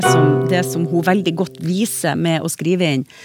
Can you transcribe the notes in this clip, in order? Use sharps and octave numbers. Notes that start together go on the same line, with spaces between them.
C3 B3 F#4 F#5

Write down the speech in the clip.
som, det som hun veldig godt viser med å skrive inn,